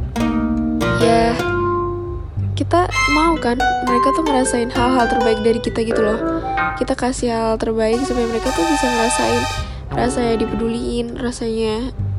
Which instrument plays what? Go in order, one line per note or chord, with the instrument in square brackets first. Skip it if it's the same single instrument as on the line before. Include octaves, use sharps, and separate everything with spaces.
[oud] A#3 D#4
A#2 F3
E3
F4
[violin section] C6 C7 [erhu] E6
[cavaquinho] F#5
C6
A4
F4
G5
B4
[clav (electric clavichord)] A1 [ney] D5
[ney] E4
G5
[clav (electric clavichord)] F3 D#4
[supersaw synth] F#4
[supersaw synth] D#5 G5 D#6 [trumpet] A5
[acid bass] C#3 [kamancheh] F#4 A4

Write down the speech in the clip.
Ya kita mau kan? Mereka tuh ngerasain hal-hal terbaik dari kita gitu loh. Kita kasih hal terbaik supaya mereka tuh bisa ngerasain rasanya dipeduliin rasanya